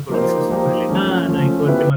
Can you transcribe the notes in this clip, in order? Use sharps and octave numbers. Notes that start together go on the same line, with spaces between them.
F3 A#3 D#4 G4 C5
F3 A#3 D#4 G4 C5
F3 A3 C#4
F3 A3 C#4
B3 E4 G4 B4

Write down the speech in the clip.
colonización alemana y todo el tema